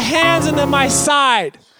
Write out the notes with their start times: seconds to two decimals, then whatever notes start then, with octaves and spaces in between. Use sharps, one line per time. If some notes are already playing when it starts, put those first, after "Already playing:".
0.16 B5
0.22 C#3 C#6
0.38 F2
0.53 F2
0.68 F3
0.83 C#3